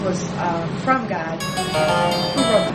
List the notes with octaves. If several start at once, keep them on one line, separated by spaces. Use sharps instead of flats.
C#5
F#4
D#3
F3
C5
E4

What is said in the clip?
was uh, from God, who wrote the